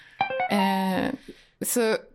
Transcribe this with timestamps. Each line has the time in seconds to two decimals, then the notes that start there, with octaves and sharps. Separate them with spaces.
0.21 G5
0.30 C5
0.40 F#5
0.49 E5
0.59 A#5